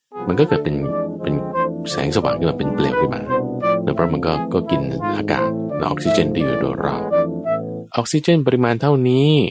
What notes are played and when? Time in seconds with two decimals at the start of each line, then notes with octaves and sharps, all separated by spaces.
0.13 C2 C3 F3 B3 G#4
0.48 D2 D3 A3 D4 A4
0.83 F2 E3 G#3 D4 D5
1.17 F2 D3 F3 G#3 C4
1.52 F2 E3 A3 D4 C5
1.87 D2 D3 F3 D5
2.22 G#1 G#2 E3 G#3 B3 D5
2.58 B1 B2 G#3 D4
2.92 G#1 G#2 G#3 B3 B4
3.27 C2 B2 B3 D4 C5
3.61 A2 F3 A3 C4 D5
3.97 F2 D3 F3 E5
4.31 F2 E3 A3 G#4
4.66 A1 G#2 E3 E4
5.01 G#1 G#2 E3 A3 F4
5.36 A2 E3 A3 C4 C5
5.71 D2 D3 F3 A3 D5
6.05 G#2 F3 A3 E5
6.41 A1 A2 E3 G#3 D5
6.76 A1 A2 G#3 B3
7.10 F2 E3 A3 D4 D5
7.45 A1 A2 E3 B3 E5